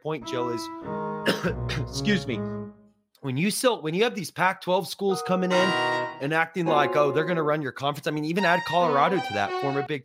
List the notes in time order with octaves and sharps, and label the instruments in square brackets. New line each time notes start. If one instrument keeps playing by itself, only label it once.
[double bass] E4
D#3 G#3
B1 A#2
C#3
A2 G#3
[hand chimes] A#4 F#5 D#6
[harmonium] B2 F#4 [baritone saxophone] D#3 [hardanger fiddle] E4 A#5 [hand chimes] C6 F6
[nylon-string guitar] B3 F4 F#4 C5 C#5 G#5
[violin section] A#5
B3
G5
F#4